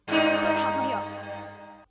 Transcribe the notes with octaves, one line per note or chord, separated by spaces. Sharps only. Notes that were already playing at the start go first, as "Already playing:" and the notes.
G2 D#4